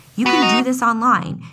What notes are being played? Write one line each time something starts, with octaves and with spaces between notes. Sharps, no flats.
B3 F#4
D#4